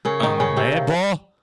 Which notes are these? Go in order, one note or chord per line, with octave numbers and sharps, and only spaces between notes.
C#3 C#4 A#4
D#3 D#4
C#3 C#4 C#5
C3 C4
F5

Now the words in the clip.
Áno. Lebo